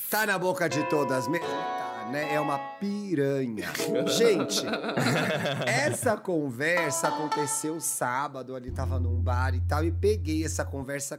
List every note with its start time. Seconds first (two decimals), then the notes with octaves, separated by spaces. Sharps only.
0.71 F4 B4 C5
1.42 A3 B3 C#4 F#4
2.22 C#4 E5
3.80 D4 E4 G#4 A#4 E5
6.77 E4
7.04 D4
7.32 A4
8.68 F2 D#4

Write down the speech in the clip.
Tá na boca de todas mesmo? Tá, né? É uma piranha. Gente, essa conversa aconteceu sábado, ali tava num bar e tal, e peguei essa conversa,